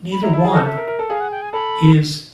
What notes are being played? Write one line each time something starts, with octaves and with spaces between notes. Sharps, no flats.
B5
E4 A#5
E4 A5
G#4
A4 D#5
A4 E5
A#4
A#4
A4
G#4 F5
F#5
G5
G#5
A4 B5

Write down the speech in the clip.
neither one is